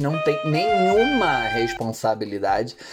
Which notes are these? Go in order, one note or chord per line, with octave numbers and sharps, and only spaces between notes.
D#5
F5
G5